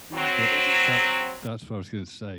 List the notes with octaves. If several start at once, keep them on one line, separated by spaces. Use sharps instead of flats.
F#3 C4